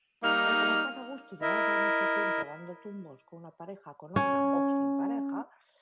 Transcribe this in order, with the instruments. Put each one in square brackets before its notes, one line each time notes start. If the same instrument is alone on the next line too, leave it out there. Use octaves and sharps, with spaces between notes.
[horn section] G3 A#3 D#4 [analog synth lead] F6
[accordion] E4 A#4 D#5 E5
[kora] C#4